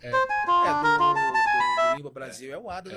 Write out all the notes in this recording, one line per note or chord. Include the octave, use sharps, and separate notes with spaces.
C5
G#5
F4
D4
A#4
F4
A5
A5
G#5
B5
E5